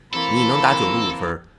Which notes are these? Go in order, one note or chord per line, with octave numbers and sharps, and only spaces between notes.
E3 A#3 C4 A4 B5